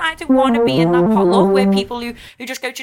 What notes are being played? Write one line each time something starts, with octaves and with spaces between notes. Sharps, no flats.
C4
A#3
C3
E3
F3
A3
G3
F3
G3
F3
G3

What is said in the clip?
I don't want to be in that potluck where people who, who just go, do